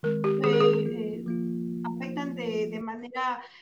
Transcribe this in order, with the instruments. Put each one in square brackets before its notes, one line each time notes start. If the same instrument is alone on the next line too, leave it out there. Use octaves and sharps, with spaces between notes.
[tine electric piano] D#3 G#3 C4 [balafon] A#4
[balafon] G4
[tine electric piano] D#3 G#3 C4 [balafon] G#4
[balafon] A#4
G#4
[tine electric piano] F3 A#3 F4
F3 A#3 F4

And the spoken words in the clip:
eh, eh, afectan de, de manera